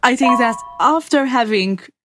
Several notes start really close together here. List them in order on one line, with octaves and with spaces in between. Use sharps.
F5 B5 C#6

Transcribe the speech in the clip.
I think that after having